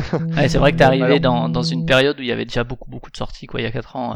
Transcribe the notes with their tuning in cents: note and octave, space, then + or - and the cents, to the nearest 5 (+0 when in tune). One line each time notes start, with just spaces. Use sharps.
E3 -10